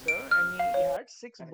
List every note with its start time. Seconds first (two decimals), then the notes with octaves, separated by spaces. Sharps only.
0.08 D7
0.31 F6
0.59 F5
0.74 C#5